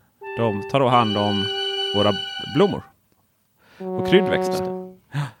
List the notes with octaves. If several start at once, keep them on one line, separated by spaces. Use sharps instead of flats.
G4 A5
G4 G5 F#6 F#7
F#3